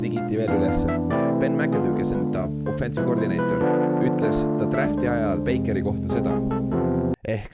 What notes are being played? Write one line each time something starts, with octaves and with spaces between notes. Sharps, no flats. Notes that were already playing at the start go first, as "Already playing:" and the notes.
Already playing: B2 G#3 D4 F4
F5
F2 E3 B3 D4 F5
F5
E5
C3 E3 A3 C4 E4 D5
D3 G#3 B3 D4 F4 G#4
A4
B4
D2 D3 A3 E5
C5
C3 F3 G#3 B3 E4 B4
C5
B4
D3 F3 B3 D4
D3 A3 D4 F4
E5
D2 D3 G#3 D4 D5
C5
D5
C5
F2 C3 G#3 C4
C2 C3 G#3 C4 G#4
G#4
A4
E2 C3 F3 B3 A4